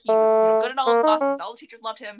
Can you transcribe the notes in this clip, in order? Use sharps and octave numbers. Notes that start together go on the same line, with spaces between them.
A3
A#3
D#4
C#4